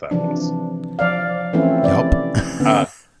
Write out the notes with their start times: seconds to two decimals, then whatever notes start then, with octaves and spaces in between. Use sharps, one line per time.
0.11 C3 E3 F3 D4
0.99 F3 D5 F5
1.53 E3 F3 A3 C4 C#4 E4
1.83 C3 D5
2.60 D3 B3 C#4